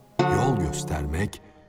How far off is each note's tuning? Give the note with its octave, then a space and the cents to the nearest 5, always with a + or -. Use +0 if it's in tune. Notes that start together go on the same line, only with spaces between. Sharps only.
D3 -5 F3 +45 F#4 -20